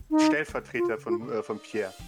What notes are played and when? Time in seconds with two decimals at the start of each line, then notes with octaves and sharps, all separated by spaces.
0.11 D#4
0.77 F4
1.09 F4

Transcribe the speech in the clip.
Stellvertreter von, äh, von Pierre.